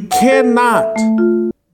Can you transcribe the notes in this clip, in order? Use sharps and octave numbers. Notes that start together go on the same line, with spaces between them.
F#5
A4
E5
A3
F4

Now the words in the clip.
cannot